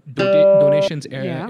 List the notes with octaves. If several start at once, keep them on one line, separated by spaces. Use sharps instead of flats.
G3